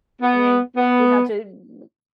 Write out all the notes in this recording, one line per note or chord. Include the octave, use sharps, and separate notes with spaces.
B3
B3